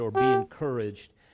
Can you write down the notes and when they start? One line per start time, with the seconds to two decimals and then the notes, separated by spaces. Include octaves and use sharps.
0.15 G4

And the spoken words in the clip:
or be encouraged.